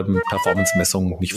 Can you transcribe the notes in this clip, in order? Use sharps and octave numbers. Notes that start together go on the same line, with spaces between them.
A#4
A#5
B5
A#4
E5